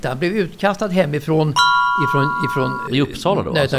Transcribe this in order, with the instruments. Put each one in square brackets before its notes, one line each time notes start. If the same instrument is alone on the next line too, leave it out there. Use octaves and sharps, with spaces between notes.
[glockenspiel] B5 C#6 F6